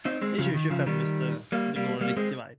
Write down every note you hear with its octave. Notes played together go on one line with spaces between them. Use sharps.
C4 D#4
G#3 C4
C#3 F3
D#3
C#3 F3
D#3 G3
G3 A#3
G3 A#3
G3 A#3
G#3 C4